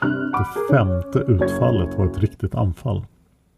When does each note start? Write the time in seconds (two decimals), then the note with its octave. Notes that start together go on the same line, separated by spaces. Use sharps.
0.02 G2 C3 F6 F#6
0.33 F#5 B5 D6
0.55 G#4 A#4
0.69 C#4
1.39 F#1 F#3 C#5 G#6